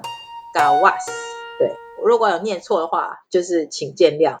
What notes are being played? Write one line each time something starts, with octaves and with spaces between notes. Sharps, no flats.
A#5
F#5
A#4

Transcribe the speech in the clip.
嘎瓦斯，对，如果有念错的话，就是请见谅。